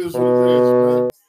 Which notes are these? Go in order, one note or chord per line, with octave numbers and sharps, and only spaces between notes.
B2